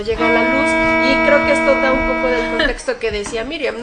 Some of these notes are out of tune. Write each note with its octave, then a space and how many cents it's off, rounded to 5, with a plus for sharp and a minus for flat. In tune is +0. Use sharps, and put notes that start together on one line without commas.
A#3 +0 E4 -30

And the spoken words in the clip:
llega la luz. Y creo que esto da un poco del contexto que decía Miriam.